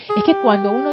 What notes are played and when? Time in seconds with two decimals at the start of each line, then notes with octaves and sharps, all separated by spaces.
0.09 G#4
0.27 G4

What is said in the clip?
Es que cuando uno